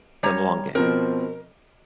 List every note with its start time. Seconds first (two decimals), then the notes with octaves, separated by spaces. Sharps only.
0.23 G3 C#5 A#5
0.75 B2 F3 C4 A#4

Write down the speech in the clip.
than the long game.